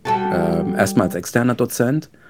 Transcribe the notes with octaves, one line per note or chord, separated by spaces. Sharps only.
G3 F#4 A4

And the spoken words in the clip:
ähm, erstmal als externer Dozent